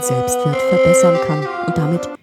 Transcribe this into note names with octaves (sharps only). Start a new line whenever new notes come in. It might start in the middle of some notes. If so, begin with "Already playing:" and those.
Already playing: B3
C4
G4
G4
G4
F4
B3
C4
D4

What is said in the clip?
Selbstwert verbessern kann und damit